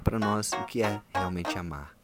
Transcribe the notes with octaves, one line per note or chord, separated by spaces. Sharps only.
D#3 G#3 F#4
F#3 A#3 F#4 A#4
F#3 D#4 A#4
A#3 C#4 A#4
D#3 A#3 D#4